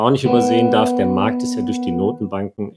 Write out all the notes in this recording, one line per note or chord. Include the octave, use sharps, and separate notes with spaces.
D#3 B3